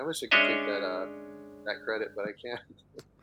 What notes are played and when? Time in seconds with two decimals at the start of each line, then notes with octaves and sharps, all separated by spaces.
0.31 G#3 C#4 D4 C#5 D#5 E5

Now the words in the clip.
I wish I could take that uh that credit, but I can't.